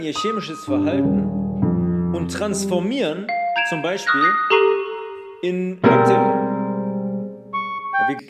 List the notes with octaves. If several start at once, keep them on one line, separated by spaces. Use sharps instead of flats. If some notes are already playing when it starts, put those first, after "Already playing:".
D#6
G2
C#3
D#1
F2
G3
F5
A#5 G6 G#6 D7 E7 F7
C#6 D#6 F6 F#6 A#6
D#6 F#6 A#6 C7
G4 A4 A#5 C#6 C7 D#7
B2 G3 G#3 C4 G4 A#4
C#6
G5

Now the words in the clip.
ihr chemisches Verhalten und transformieren zum Beispiel in Bakterien. Wir,